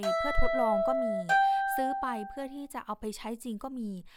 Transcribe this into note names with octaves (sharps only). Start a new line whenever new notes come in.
E5
G5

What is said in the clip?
เพื่อทดลองก็มีซื้อไปเพื่อที่จะเอาไปใช้จริงก็มี